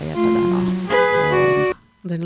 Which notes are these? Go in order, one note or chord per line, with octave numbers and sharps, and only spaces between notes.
A3 F4
F#3
G#4 B4
F#4 D5